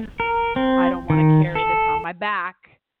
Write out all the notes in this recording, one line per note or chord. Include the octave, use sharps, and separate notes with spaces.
A#4
C4
D#3
A4